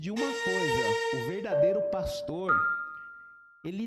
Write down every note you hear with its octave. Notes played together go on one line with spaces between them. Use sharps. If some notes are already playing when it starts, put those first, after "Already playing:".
A#4
D5
D#6 F6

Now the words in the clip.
de uma coisa: o verdadeiro pastor, ele